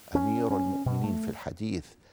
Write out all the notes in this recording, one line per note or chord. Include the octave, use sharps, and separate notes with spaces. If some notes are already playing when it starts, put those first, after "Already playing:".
C#4
C#4
B2
A3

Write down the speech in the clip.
أمير المؤمنين في الحديث